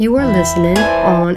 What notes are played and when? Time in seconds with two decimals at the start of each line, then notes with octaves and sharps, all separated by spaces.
0.18 E2 E3 E4 G5
0.76 E3 C4 D5 G#5 A5